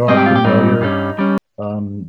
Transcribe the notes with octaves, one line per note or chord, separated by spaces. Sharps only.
G#2 G3 C4 D#5
G4
F4
G4
G#2 G3 C4 D#4
G2 G3 C#4
G3 C#4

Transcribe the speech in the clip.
aren't familiar, um,